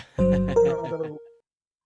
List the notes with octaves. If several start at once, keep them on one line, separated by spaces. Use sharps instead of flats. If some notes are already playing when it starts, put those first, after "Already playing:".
G1 G2 F#3 C5
A#4